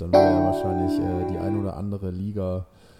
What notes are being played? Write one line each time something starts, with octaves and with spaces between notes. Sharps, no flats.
D3 D4 E4 F#4 G5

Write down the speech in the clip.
Dann würde er wahrscheinlich äh, die ein oder andere Liga